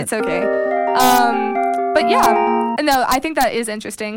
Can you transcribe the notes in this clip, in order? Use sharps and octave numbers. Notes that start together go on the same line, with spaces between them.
C4 A#4
D5
G4 D#5
D#5
C4
F5
G5
G4 A#5
G#5
C4 G#5
G4 G5
C4 F5
G4
A#3 F5
G#5
F4 G#4 G5
A#5
A#3 A#5